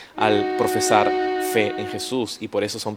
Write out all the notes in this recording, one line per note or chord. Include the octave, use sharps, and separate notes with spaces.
D#4 F#4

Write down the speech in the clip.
al profesar fe en Jesús y por eso son